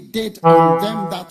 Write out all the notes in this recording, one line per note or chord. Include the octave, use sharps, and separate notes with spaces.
E3